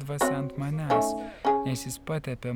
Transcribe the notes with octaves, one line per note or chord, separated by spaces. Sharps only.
C4 F#4 C#5
A3 C#4 D#4
C#4 G#4